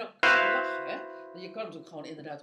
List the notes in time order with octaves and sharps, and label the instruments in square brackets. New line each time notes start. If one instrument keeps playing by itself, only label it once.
[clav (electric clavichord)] E4 F#4 B4 C5 F5